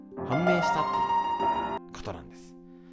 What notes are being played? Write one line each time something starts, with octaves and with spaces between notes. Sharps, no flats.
G1 F2 C3
F5
F5
A#5
C6
A#5
A#5
A#5
C2 A#2 G3 A#5
A#5